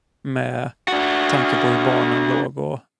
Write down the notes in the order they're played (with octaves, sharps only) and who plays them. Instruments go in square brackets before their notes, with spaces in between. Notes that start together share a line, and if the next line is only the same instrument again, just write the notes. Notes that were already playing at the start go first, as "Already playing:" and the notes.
[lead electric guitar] D4 F#4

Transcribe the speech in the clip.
Med tanke på hur banan låg och